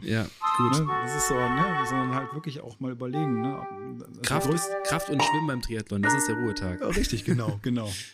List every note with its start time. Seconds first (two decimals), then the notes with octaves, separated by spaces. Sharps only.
0.41 A5 C6 D#6 E6
0.85 F#4 A4 C#6
3.11 G4
4.31 G4 D5
5.19 A#5
6.03 D4 A#4 F#6 A#6